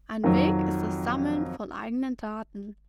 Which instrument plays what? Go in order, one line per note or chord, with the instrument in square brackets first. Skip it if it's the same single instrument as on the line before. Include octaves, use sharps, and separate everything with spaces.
[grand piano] F2 D#3 F#3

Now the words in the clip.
Ein Weg ist das Sammeln von eigenen Daten.